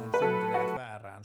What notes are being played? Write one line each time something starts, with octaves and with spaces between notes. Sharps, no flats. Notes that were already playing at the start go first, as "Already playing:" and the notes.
Already playing: A2
B4
F#3 A4
F#3 F#4